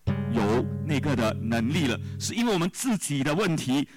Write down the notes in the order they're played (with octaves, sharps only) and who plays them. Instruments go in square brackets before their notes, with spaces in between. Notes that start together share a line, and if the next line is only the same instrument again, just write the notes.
[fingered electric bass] G2 C#3 G3 G#3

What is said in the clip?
有那个的能力了，是因为我们自己的问题。